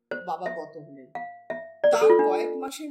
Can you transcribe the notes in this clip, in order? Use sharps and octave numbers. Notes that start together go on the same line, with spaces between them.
C5
E5
F5
E5
D5
A#4
A4
F4
D4